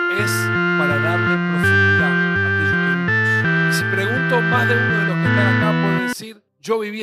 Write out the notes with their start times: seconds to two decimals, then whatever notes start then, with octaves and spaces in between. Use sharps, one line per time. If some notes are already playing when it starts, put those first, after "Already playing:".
Already playing: F4
0.19 A2
0.55 F3
0.90 A2
1.27 F3
1.63 G2 G4
1.99 F3
2.35 G2
2.72 F3
3.08 A2 A4
3.44 E3 G4
3.81 A2
4.17 E3
4.53 A2
4.89 E3
5.25 A2 B3
5.62 E3